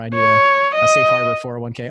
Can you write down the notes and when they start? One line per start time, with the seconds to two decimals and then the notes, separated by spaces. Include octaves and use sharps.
0.15 C#5
0.75 D#5